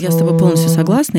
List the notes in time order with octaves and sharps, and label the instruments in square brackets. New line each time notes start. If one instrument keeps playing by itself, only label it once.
[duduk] E3